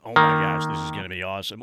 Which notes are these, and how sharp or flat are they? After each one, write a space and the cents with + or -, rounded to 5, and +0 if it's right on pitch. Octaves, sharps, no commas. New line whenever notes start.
D#3 +0 A#3 +0